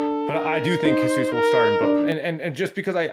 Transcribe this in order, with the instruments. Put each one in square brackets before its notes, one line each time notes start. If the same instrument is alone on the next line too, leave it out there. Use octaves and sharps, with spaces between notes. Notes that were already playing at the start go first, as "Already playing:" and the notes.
Already playing: [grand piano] D4 [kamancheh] A4
[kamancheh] A#4
[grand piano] D#4 [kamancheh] C5
[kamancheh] A#4
[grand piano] D4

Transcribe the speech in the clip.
But I do think Jesus will start in both, and and and just because I,